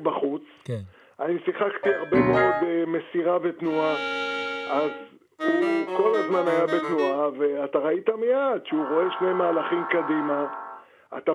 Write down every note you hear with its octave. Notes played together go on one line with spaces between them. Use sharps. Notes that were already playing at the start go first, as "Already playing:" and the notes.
D5 E5 G6 G#6
D2 B2 F#3 D5 B6 C#7
D#5 G#5 D#6 F6 G#6 C7
C#4 A#4
D#4
G3
F#3
D#4
C#4
D#3
D#4
D3
F#4
G3 A3 A#3 C#4 F4